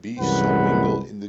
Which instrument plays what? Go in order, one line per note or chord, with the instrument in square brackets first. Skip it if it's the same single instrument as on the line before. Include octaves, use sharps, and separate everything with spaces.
[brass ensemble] C2 F#2 E3 G#3 B4 F#5